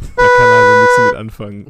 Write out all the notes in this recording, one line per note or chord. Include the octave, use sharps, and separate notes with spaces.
B4